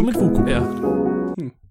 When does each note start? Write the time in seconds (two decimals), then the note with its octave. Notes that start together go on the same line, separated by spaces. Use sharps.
0.14 E2 B2 G#3 B3 E4
0.37 F#4
0.60 F#4
0.83 C#2 C#3 F#3 B3 G#4
1.05 F#4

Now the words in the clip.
mit Wuko Ja. gemacht. Hm.